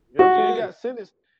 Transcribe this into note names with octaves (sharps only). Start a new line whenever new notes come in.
F#4